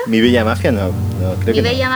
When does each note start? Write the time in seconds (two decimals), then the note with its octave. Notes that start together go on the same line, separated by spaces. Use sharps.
0.23 F#2 G#3 A#3
0.88 G2 A#2 D3